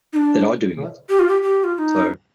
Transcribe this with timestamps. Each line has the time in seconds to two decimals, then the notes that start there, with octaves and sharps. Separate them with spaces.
0.13 D#4
0.16 D4
1.10 G4
1.19 F4
1.28 G4
1.42 G4
1.64 F4
1.75 F4
1.78 D#4